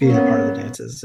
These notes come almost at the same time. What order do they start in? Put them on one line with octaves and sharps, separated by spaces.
A#3 C#4 F#3 B3